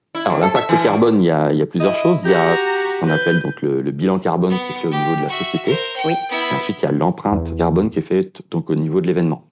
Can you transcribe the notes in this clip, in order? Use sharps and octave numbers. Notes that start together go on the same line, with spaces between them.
E4
F2
A4
E5
E3
E2
E4 D#5
F#4 G4 A#5
B4 G6
B3
G4
F#4 E5
A#4 C5
G5
B3 E4
E2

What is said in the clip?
Alors, l'impact carbone, il y, a, il y, a, plusieurs choses. Il y a ce qu'on appelle donc le, le bilan carbone qui est fait au niveau de la société. Oui. Et ensuite, il y a l'empreinte carbone qui est faite donc, au niveau de l'événement.